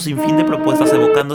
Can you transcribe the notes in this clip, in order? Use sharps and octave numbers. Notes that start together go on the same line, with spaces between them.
D#4
A4